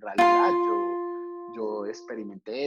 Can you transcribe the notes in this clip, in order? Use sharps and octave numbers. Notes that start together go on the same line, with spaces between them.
F4 C6